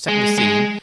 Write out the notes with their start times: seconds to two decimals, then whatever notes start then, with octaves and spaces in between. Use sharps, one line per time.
0.08 G#3
0.38 G#3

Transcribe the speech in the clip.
setting the scene.